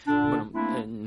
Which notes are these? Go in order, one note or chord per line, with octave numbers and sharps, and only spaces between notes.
A#2 D3 D4
A3 A#3 C4 D4 E4